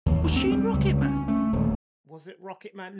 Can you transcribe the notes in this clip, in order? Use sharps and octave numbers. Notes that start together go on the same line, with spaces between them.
D#2
D2
C4
G3
C#2
C#4
A3
D#1